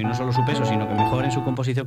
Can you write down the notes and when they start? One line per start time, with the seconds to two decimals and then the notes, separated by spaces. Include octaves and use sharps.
0.04 B2 F#5
0.35 A5
0.51 A3 C#4
0.67 F#5
0.92 F#5
0.98 A2 A5
1.21 F#5